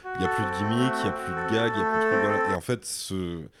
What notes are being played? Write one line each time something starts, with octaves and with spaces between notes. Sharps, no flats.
F#4
A4
C4
A3
F#4
C4
F#4
A4
A4
A3
A4
C4
A4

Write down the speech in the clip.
n'y a plus de gimmick, il n'y a plus de gag, il n'y a plus de trucs, voilà. Et en fait, ce,